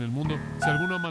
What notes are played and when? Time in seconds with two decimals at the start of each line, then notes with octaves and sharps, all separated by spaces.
0.24 D1 E2
0.62 F5 G5 G#5 F#6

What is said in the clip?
el mundo. Si alguno ama